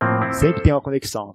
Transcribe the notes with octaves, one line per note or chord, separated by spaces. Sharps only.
A2 F3 A#3 C4
C4 E4
A4 C5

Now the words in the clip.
Sempre tem uma conexão.